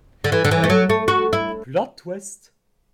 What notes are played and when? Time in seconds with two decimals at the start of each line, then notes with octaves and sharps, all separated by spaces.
0.24 D3
0.32 E3
0.45 D3
0.51 E3
0.64 A3
0.70 F#3
0.90 A3
1.08 F#4
1.33 E4